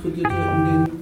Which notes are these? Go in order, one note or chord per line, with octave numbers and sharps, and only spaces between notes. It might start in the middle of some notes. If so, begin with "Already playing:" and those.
G#4
F#2 G4
D3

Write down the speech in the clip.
Kredite in den